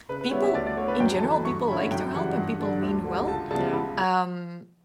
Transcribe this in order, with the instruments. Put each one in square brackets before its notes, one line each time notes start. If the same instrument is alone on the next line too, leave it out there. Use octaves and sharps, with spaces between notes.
[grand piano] C#3 B4
B4
G3 B3 E4 C#5
E5
D2 D5
D5
D3 C#5
A3
B4
F#2 G5
A5
E3 A3
B5
G2 C#6
D3 A3 C#4 E4 B5
F#2 G5
C#3 E3 G3 F#5
G2
D3 G3 D4
D2
D3 G3
C#2 A5
C#3 G3 B3 E4 A5
C#2 B5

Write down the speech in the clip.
people, in general, people like to help and people mean well. Ja. Ehm,